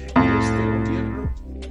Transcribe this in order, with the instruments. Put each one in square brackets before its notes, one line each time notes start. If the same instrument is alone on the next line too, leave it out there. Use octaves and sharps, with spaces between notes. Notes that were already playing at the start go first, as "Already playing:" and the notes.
[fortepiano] F2 [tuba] A2